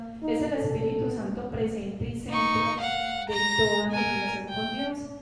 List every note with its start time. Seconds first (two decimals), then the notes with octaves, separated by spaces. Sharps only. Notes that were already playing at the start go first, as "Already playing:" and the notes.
0.23 D#4
0.55 A4
2.29 D#4 C#6
2.79 F5 F#5
3.29 A#5 A#6
3.91 A#4 G#5
4.49 G5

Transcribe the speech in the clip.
es el Espíritu Santo presente y centro de toda mi relación con Dios,